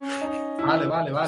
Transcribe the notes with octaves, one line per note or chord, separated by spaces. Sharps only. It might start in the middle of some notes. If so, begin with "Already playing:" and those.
Already playing: C#4
D#4
E4